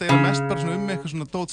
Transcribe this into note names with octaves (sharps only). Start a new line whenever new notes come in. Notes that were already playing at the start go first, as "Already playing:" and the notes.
C#3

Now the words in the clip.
eiginlega mest bara svona um eitthvað svona dót